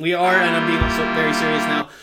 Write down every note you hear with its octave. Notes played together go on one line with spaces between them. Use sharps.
G3 A#3 E4 F4